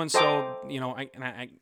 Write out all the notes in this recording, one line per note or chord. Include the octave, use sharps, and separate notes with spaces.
A4 C5 D#5 G5 A#5 D6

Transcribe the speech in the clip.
and so you know I, and I,